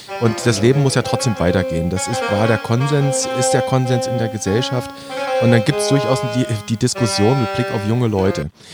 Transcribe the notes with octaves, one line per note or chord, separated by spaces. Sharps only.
G3
F3
E3
C#3
C#3
E3
C4
C#4
C4
C#4
C4
A#3
C4
C#4
A#3
C4
C4
C4
C#4
C4
C#4
C4
G#3
G3
E3
F3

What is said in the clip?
Und das Leben muss ja trotzdem weitergehen. Das ist, war der Konsens, ist der Konsens in der Gesellschaft. Und dann gibt es durchaus die, die Diskussion mit Blick auf junge Leute.